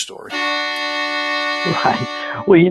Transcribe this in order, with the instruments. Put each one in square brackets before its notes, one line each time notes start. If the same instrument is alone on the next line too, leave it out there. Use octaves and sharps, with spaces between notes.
[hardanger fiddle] D4 F#4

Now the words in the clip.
story. Right. Well, you